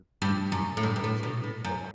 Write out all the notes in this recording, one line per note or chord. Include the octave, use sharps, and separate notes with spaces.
G2
F#2
A2
G2
G2
A2
B2
A2
F#2